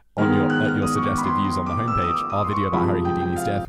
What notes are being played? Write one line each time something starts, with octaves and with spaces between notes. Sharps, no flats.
G#2 D#3 G#3 B3 F6
F6
F#6
F6
D#6
C#6
D6
B5
C6
C6
D6
E6
D#6
D6
D#6
C6
C#6
C3 F3 G#3 B5
G5
G5
F5